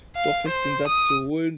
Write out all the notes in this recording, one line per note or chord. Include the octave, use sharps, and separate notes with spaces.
F5
C5
D#6